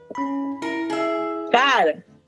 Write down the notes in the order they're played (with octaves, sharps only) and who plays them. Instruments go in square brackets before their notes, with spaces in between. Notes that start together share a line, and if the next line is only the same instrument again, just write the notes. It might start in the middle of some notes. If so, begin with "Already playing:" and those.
[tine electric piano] C#4 B5
[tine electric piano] E4 [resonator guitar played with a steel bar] A#4
[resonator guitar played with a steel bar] G#4 E5